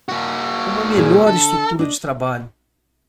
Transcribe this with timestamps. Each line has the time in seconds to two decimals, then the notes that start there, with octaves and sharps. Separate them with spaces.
0.09 A#3 F#4
0.96 A#2 E4 G#4
1.27 D3 A4
1.79 D4 D#5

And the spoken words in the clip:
uma melhor estrutura de trabalho.